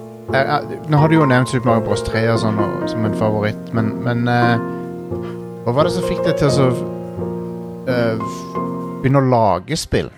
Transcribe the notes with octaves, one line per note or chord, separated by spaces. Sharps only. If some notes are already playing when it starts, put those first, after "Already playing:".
Already playing: A#2 A3
A#2 A3
A#2 A3 A#5
A#5
C6
A#2 A3 C5
A#4
A4
C3 F3 A#3 F4
F4
D#4
C3 F3 A#3
C3 F3 A#3
C3 F3 A#3 F4
A#2 F3 A#3
A#2 F3 A#3 A#4
C5
C5
C#5
A#2 F3 A#3 D#5
A#2 F3 A#3
C3 F3 A#3
C6
C3 F3 A#3 C6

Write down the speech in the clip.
jeg, Nå har du jo nevnt Super Mario Bros. 3 og sånn, og, som en favoritt, men, men eh, hva var det som fikk deg til å eh, begynne å lage spill?